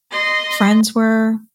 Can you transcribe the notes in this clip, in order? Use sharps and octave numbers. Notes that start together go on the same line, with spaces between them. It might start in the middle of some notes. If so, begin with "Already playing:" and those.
D#5 C6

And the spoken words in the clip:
friends were